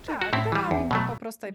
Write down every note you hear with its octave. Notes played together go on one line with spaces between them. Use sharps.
F#4
A2 C4 E4
E3 G3
E2
B2 F#3 A3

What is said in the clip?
Czy... Tak, dawałam Mhm. im po prostu Mhm.